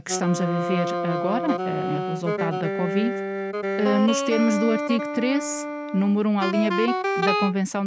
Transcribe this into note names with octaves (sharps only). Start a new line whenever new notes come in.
F#3
F3
F3
F#3
G#3
G3
F#3
G3
G#3
G3
C4
C#4
D4
C#4
D4
F4
E4
F4
F#4
G4
G4
G#4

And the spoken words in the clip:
que estamos a viver agora, em resultado da Covid, nos termos do artigo 13, número 1, a linha B da Convenção